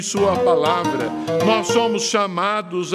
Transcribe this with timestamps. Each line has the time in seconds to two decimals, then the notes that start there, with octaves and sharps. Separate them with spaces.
0.17 F2
0.35 B3
0.66 A#4
0.84 D#4
1.00 D#2
1.27 E3
1.40 F3
1.69 A#4